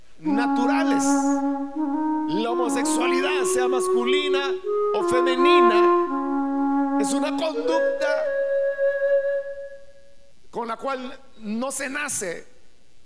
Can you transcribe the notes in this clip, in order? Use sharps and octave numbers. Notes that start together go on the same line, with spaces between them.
D#4
C#4
D#4
C#4
D#4
F4
C#4
D#4
F4
F#4
G#4
F4
F4
F4
C#4
A#4
B4
C#5
C#5
D#5
C#5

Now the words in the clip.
naturales. La homosexualidad, sea masculina o femenina, es una conducta con la cual no se nace.